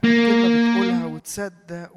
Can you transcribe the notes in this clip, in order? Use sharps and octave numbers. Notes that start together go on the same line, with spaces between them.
A#3